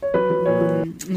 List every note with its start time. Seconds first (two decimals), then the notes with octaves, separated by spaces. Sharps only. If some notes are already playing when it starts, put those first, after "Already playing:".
0.02 C#5
0.14 F#3 B4
0.30 F#3
0.46 A#2 C#5
0.61 F#3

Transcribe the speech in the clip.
ну,